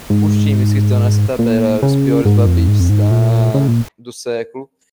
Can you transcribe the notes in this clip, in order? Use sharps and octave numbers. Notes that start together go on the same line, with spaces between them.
G#2
A#2
C#3
G#2
F2
G#2
F2
G#2
A#2
C#3
A#2